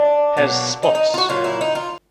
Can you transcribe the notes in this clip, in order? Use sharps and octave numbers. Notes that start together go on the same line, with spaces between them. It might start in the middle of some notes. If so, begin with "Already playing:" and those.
Already playing: D4
B2 F#3 A#3
D#4
D#4
F4
F#4
A#2 F#3 A#3 F4
E4
D#4
F4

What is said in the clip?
has spots.